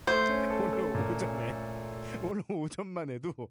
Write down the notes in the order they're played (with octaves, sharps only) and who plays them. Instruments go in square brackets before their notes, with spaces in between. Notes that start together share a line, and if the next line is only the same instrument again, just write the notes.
[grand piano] A3 [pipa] C5
[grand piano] C#4
A4
A4
A#2
C#4
A3